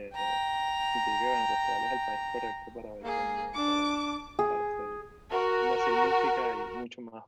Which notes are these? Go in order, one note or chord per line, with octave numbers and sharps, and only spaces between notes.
G5 A#5
A#3 G#4
D4 D6
G#4
F#4 A#4